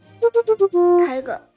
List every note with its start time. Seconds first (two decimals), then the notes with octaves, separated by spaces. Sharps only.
0.22 A#4
0.35 A#4
0.48 A4
0.60 G4
0.73 F4